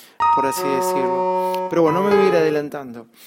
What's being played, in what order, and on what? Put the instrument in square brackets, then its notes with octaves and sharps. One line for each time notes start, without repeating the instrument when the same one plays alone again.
[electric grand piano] A#5 D#6
[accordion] F#3
[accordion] D3 [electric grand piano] B5
[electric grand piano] G#4